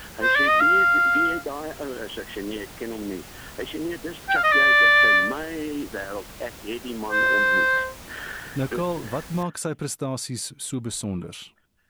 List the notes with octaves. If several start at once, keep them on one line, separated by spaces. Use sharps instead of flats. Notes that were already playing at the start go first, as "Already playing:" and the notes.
C5
D5
D#5
F5
G5
F5
D#5
D5
C5